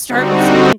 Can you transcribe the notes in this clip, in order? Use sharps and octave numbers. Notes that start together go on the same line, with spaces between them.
D3 G3 C4 D#4 F#4